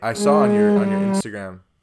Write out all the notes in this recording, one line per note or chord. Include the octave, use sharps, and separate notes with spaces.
G#3
G3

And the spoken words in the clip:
I saw on your on your Instagram